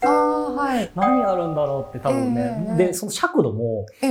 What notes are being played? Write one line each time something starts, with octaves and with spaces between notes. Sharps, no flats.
D4 B4 F#5
D5 F#5 G5 D#6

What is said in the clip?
ああ、はい。何あるんだろうって多分ね。えー、で、その尺度も、